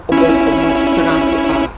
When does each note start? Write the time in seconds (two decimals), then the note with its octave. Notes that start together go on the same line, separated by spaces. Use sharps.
0.12 C#4 E4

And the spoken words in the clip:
obou komo, senátu a